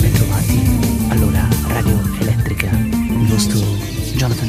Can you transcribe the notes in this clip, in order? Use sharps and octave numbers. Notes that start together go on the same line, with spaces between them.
A#2
B3
A#2 C4
B3
A#3
A#3
A#2 A3
A#2
A#2 G3
A#2
A#2 A3
A#3
A3
A#2 A#3
A3
G#3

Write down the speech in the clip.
bentrovati. Allora, Radio Elettrica, il vostro Jonathan